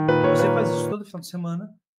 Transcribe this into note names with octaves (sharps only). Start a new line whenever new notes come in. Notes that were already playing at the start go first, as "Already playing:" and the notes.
Already playing: D#3
A#2 B4
A#2 C#5
A#3 B4